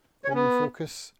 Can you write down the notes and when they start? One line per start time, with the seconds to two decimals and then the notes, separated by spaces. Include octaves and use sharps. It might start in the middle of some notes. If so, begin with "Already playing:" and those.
0.25 C#5
0.30 C#4
0.35 B3